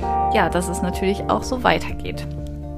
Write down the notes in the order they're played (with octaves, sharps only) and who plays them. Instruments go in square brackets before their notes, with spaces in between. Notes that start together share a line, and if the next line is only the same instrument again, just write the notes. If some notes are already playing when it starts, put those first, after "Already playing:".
[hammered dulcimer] A#3 G4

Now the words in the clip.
ja, dass es natürlich auch so weitergeht.